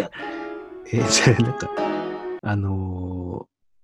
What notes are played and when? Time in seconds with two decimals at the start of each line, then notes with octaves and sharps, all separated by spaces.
0.19 D4 E4 F4 G#4
0.58 F#4
0.97 A3 C#4 E4 G4 A4
1.37 G#4
1.76 E3 G#3 B3 D#4 F#4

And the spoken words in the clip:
え、じゃあなんか、あのー